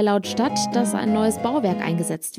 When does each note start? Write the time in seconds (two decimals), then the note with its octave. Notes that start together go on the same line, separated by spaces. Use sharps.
0.23 G#2 F4 F#4 B4
0.46 C3 G#3 G#5
0.72 G3 G#3 D#4 E4
1.06 F2 C#4 F5
1.36 B2 B3 F#4 F5
1.68 G#3 A#3 B3 F4